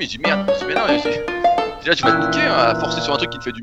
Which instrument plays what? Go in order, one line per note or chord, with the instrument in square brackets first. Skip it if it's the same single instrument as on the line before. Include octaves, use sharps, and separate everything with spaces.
[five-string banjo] G3
C#5
F#4
G5
D4
A#4
F4
F5
A4
[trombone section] A#2 [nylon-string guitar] E3 C#4 D#4 [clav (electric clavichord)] E4 G5 [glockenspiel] E6 F#6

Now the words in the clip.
Et je dis merde. Je dis mais non. Je dis, là, tu vas te niquer hein, à forcer sur un truc qui te fait du